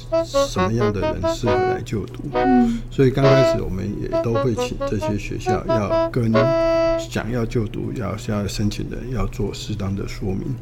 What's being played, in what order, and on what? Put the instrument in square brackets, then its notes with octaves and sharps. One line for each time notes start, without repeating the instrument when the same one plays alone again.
[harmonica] E4
C#4
F#3
G#3
D#4
E4
B3 D#4 F#4
B3 D#4 F#4
G#3 C#4 E4
E4
C#4
B3
C#4
D#4
F#4
E4
E4
G#3 C#4 E4